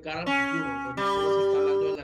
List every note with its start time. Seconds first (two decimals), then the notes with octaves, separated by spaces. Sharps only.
0.26 C#4
0.97 G3